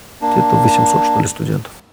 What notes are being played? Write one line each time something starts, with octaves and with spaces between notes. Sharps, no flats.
A#3 D4